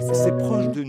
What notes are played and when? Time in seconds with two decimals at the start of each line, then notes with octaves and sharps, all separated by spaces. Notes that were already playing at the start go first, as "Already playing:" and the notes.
Already playing: B2 D#5
0.09 B4
0.19 D#5
0.23 C#5
0.38 C#5
0.53 D#5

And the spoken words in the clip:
C'est proche de mmh.